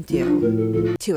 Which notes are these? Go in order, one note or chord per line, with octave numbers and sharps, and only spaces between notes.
F3 E4
C4
D4
A2 A#4
A4
F3 A4